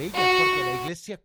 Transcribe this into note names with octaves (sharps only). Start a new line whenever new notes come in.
F#4